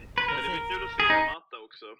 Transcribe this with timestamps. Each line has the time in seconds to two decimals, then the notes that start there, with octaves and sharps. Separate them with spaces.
0.18 B4
0.28 A#4
1.00 G#4
1.10 D#4